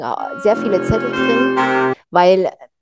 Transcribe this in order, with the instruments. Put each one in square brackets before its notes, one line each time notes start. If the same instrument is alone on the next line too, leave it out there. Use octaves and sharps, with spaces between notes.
[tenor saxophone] C#4
[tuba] F1
[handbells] C4 G4 [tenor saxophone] C5
[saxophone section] C3 [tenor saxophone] A#4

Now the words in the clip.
äh, sehr viele Zettel drin, weil